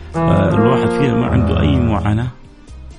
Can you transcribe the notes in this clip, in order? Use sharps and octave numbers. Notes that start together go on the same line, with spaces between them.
E3
F3 A#3
E2 G#2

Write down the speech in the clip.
الواحد فينا ما عنده أي معاناة